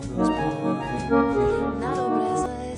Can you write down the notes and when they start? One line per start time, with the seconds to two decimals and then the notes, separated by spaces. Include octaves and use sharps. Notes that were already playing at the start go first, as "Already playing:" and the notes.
0.14 F#3 A#3 D#4
0.28 A#5
0.38 D#3 G#5
0.62 F#3 A#3 D#4
0.80 A#5
0.86 B2 G#5
1.10 A#3 C#4 A#4
1.35 B2 G#4
1.50 A#4
1.59 A#3 C#4
1.82 D#3 F#4
2.07 A#3 D#4
2.30 D#3